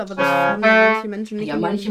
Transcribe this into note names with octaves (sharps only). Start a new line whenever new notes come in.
C#3 F3 C#4
A3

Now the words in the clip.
aber das haben ja manche Menschen nicht. Ja, manche